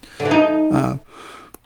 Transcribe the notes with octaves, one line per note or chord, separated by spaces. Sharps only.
D3
E3
D#4